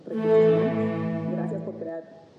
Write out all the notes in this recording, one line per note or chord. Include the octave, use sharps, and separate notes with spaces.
A2 E3 A3